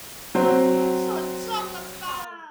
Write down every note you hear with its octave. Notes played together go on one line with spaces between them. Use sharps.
F#3 C4 C5